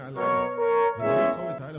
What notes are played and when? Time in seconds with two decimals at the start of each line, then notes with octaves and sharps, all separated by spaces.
0.16 B2 F#3 B3 A#4 C#5
0.58 A#4 C#5
1.00 E2 C#3 G#3 C#4 C#5 E5